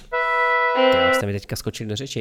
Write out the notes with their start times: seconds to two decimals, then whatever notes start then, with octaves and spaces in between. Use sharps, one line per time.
0.13 B4 E5
0.75 C4